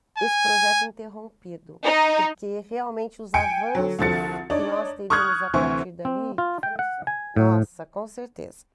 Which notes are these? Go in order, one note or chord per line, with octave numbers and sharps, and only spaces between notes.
G#5
D#4
G5 G#5 C#7 D7
D3 F#3
C2 D3 F3 F#4 A6 C#7
D4 D#4 C#5 D5
C#6 D#6 F6 F#6 G#6
D2 C3 E3 E4 C5 C#6
C4
F4
G5
F#5
G#5
A2